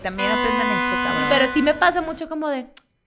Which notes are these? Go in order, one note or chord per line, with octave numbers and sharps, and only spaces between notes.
B3 B4 C6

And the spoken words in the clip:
También aprendan eso, cabrón. Pero sí me pasa mucho como de,